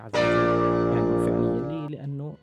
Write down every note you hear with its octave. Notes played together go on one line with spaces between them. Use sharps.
A#1 A#2 A#4 D5